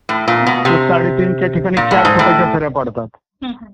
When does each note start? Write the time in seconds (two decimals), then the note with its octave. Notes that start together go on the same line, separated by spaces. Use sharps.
0.09 A2
0.28 A#2
0.47 B2
0.65 C3
1.77 A#2
1.91 A2
2.05 G#2
2.19 A2